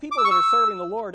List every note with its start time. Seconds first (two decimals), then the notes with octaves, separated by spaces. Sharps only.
0.11 D6
0.18 E6
0.24 C#6
0.31 E6